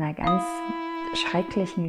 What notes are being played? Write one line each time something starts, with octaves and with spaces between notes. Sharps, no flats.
E4 F5 D#6